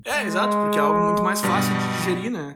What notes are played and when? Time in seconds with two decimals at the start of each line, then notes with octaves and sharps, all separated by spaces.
0.15 G#3
1.43 G2 B2 G3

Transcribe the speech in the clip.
É, exato, porque é algo muito mais fácil de digerir, né?